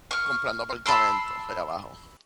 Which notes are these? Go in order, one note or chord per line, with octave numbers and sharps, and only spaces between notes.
C#6 F6
A5 B5 C6 E6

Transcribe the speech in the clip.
comprando apartamentos allá abajo.